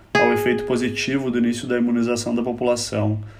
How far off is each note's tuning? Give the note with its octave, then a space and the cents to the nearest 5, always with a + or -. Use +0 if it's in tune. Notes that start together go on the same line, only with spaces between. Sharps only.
G#4 -5